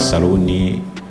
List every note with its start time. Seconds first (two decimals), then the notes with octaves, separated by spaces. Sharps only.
0.01 C3
0.24 D2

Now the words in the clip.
saluni